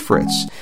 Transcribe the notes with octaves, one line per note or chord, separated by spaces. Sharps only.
E3 G#3 C#4 G#5
F#5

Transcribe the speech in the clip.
Fritz